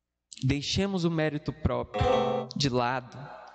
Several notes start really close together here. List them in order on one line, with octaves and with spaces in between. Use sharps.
G#2 C4 B3 C3 A3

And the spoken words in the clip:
deixemos o mérito próprio de lado